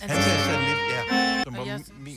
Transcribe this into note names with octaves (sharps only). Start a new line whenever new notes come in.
G2 C#4 D4 A4 F5 G6
A#4
A3 C4 F#5 A6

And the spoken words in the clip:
Han sagde satellit, ja. Som var Og jeg, min...